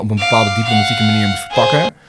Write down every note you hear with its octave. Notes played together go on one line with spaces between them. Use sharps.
F5 D6
F5 F#5
G#4 C5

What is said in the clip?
op een bepaalde diplomatieke manier moet verpakken,